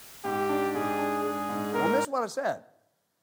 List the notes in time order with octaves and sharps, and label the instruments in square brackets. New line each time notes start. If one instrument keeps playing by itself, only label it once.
[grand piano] G#2 [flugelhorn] G4
[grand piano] D4
[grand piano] G#2 [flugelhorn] G#4
[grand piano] D4
[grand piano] G#3 [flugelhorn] G#4
[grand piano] G#2
[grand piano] G#2 [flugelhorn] A#4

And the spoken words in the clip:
Don't miss what I said.